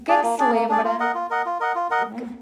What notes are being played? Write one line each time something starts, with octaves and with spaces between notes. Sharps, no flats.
D4 G#4 D5
A#3
D4 G#4 D5
A#3
D4 G#4 D5
F4
A#4 D#5 F#5
F4
A#4 D#5 F#5
F4
A#4 D#5 F#5
F4
A#4 D#5 F#5